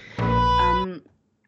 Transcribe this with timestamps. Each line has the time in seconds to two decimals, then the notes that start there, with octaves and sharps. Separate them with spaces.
0.19 A#1 B4